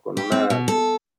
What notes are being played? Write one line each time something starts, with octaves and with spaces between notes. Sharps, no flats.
G4
C4
B2
A4